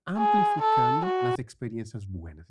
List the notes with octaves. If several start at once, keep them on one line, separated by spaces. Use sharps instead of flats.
G#4
A4
F#4